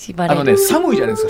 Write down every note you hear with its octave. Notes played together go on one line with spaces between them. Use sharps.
G4
F4
G4
A4